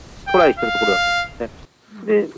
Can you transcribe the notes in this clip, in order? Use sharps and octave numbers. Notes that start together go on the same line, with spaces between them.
G5
F5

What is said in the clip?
トライしているところだと思うんですね。